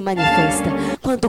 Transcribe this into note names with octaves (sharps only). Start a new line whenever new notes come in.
D2 D3 G3 A#3 C#4 F5 A5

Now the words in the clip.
manifesta. Quando